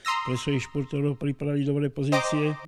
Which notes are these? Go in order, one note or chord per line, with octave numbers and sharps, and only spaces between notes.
A#5 C6 D#6 E6 A#6
C5 D#5 G5 A#5 D6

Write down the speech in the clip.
pre svojich športov pripraviť dobré pozície.